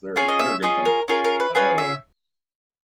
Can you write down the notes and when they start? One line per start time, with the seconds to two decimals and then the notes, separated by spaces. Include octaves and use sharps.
0.16 C#4 F4 G#4 F5
0.28 D#5
0.39 E5
0.62 C#4 F4 G#4 D#5
0.85 A#4
1.08 C#4 F4 G#4 A#4
1.24 A#4
1.40 B4
1.55 C#4 F4 G#4 B4
1.78 E5